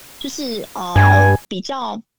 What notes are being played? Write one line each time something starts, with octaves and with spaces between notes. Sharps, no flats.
G2 G#5